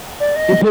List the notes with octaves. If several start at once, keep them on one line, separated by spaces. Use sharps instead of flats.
D5
D#5